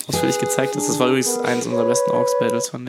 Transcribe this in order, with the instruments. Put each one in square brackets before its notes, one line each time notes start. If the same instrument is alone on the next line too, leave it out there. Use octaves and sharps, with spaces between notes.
[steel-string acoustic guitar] G#4 [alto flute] B4
[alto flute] D4
[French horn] B3 [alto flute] A#4
[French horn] B4 [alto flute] C#5